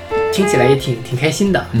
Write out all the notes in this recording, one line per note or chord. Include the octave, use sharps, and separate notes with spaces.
A4
G#4